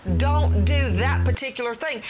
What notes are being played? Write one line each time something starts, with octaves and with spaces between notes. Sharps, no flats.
E2
F2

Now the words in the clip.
don't do that particular thing.